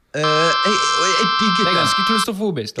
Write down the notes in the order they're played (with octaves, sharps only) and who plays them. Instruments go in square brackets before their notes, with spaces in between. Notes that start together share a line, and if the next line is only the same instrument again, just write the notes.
[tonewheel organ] C6 D6 E6 G6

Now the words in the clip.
Eh, jeg, jeg digget Det er ganske klaustrofobisk.